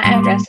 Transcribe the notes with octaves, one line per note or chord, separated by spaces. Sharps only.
A2 G3 A#3 C6
D6
C6